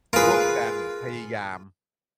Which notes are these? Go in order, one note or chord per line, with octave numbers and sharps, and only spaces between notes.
F4 G#4 A#4 B4